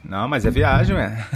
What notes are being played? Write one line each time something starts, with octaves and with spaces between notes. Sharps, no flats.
B3
G2
A#2 E3
G#1 D#2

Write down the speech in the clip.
Não, mas é viagem, é.